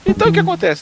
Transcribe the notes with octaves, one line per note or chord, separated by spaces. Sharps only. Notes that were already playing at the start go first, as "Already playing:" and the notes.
G#3
G2
E3